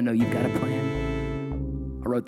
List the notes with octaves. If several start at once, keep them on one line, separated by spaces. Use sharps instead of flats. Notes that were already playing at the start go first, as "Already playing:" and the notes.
G1 A2 C3 E4 A4
A2 C#3
A1
C2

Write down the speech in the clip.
know you've got a plan. I wrote